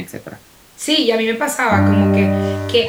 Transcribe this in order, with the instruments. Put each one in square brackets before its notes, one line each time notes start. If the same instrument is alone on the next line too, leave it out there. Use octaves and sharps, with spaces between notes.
[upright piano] G2 [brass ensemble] G3 D#5